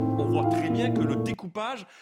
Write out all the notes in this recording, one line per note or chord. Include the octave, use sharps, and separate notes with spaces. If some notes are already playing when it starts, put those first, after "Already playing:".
Already playing: A2 C4
F4
G5
E4 F5
A#2
A3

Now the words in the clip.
on voit très bien que le découpage